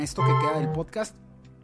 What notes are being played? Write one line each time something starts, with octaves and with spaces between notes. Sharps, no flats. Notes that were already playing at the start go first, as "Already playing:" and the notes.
C3 A4 C6
D#3 F#3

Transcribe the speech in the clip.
esto que queda del podcast